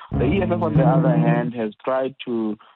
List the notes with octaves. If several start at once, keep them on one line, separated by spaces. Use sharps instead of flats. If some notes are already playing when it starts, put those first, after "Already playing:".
D#1 C#2 C#3
A2
D#3 E3 D4